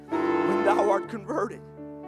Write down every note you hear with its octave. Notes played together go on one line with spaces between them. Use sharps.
G2 E4 F4 A4 A#4 A#5